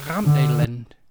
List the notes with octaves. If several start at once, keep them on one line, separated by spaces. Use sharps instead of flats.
D3